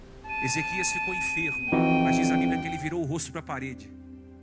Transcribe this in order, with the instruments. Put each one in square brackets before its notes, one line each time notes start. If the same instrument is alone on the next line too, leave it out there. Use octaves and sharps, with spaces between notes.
[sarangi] A5 [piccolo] D#7
[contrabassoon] F2 [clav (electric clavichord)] E3 D#4 F#4 [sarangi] G5